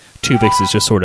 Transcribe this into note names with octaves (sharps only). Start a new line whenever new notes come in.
F6
G5
B5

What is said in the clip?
Tuvix is just sort